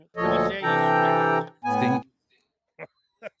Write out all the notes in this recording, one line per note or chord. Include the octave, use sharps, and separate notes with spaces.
D2 A#2 F3 A4 C#5 D#5
C3 E3 D4 A4 G5 A#5
A2 B3 G#5